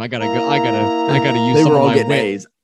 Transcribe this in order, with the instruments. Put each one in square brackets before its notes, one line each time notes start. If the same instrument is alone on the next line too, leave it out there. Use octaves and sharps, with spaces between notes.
[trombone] A#3 [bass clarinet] E4 [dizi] A#5